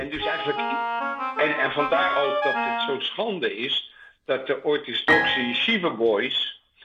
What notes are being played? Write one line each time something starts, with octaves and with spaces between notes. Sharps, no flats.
G#4
A#3
C#4
C4
A4
C4
C4
C#4
D5
G#5
A#3
C#3 C4 G#5 A#6 B6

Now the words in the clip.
En dus eigenlijk. En, en vandaar ook dat het zo schande is dat de orthodoxe yeshiva boys